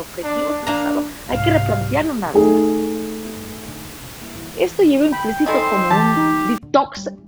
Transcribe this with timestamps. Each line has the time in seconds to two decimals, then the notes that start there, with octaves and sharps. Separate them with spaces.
0.24 D4
0.67 A#3 D4 A#5
1.28 C2 G#2 F5
2.34 A3 D#4 G#4
5.13 G5 B5
5.46 D#3 G3 G#3 C4 A4 D#5
5.90 E3 G4 A5
6.17 D#4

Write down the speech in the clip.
objetivo trazado, hay que replantearlo una vez más. Esto lleva implícito como un detox